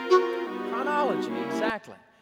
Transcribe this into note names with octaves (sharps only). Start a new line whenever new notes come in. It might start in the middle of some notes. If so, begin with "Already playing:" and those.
Already playing: C4 F4 A#4
F#4
G3 B3 D#4 F#4
G3 A#3 C#4 E4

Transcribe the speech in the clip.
Chronology, exactly.